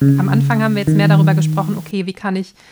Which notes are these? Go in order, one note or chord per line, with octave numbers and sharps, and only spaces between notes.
C#3
D#3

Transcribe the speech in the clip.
Am Anfang haben wir jetzt mehr darüber gesprochen, okay, wie kann ich